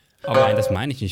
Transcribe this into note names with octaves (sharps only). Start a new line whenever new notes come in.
C#5
C3 C5
C#5